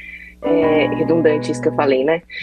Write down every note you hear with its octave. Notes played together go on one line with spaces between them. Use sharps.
D4 B4 D5
B2 G#3 G5 B5 C#6
B4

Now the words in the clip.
é redundante isso que eu falei, né?